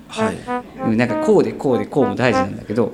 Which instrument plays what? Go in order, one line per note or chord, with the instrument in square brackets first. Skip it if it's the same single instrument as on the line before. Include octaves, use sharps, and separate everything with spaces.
[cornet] A3
B3
C4
D#4
C4
B3
C4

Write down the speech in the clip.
はい。うんなんかこうでこうでこうも大事なんだけど。